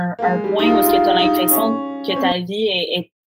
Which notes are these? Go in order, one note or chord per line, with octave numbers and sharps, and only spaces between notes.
A#3
G#3
G3
D#4
F4
F4
D#4
C#4
C#4
C4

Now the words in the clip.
à un, point où est-ce que tu as l'impression que ta vie est,